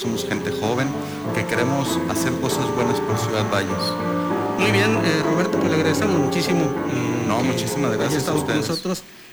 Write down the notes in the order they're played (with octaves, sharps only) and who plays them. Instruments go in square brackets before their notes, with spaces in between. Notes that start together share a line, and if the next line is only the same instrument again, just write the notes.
[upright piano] F2 C#3 G3
F2 C#3 G3
G2 D3 A3
G2 D3 A3
A#2 F3 A#3 E4 A4
A#2 F3 A#3 E4 A4
F2 E3 A3 E4
F2 E3 A3 E4
E2 C#3 G3 D4 A4
E2 C#3 G3 D4 A4
A#1 A#2 A3
A#1 A#2 A3
G2 F3 A#3 D4
G2 F3 A#3 D4
A1 A2 G3 A#3 D4
A1 A2 G3 A#3 D4
C#2 C#3 F3 A3 E4
C#2 C#3 F3 A3 E4
G1 G2 E3 G3 C#4
G1 G2 E3 G3 C#4
D2 C#3 F3 C#4 G4
D2 C#3 F3 C#4 G4
G1 G2 E3
G1 G2 E3
C#2 C#3 F3
C#2 C#3 F3
F1 E2 D3 G3
F1 E2 D3 G3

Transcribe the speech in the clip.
Somos gente joven que queremos hacer cosas buenas por Ciudad Valles. Muy bien, eh, Roberto, pues le agradecemos muchísimo. Eh, no, muchísimas gracias. Haya estado con nosotros.